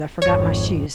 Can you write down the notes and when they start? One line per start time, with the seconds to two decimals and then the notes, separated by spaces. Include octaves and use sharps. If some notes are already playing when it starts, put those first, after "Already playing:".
0.22 G#1 F2 C#5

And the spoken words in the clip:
I forgot my shoes.